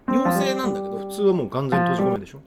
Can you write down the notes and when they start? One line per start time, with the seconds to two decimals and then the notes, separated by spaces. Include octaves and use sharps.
0.08 C4
0.25 F3
0.35 G3
0.63 G3
1.72 F3
1.99 G3